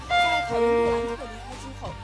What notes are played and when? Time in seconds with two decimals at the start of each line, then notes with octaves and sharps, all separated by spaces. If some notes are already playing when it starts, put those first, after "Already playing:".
0.10 F5
0.49 A#3